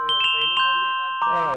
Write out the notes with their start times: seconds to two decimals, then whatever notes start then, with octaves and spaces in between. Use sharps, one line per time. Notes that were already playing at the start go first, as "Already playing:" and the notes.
Already playing: C6 E6 G6
0.09 G7
0.20 E7
0.24 F7
0.42 G7
0.57 C6 G6 F7
1.22 A#5 D6 G6